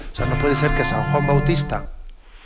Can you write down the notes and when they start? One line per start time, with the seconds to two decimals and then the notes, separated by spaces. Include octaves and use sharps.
0.18 A2 D3 C4 F4
0.91 C#3 F#3